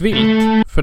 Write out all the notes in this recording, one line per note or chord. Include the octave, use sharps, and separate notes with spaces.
A3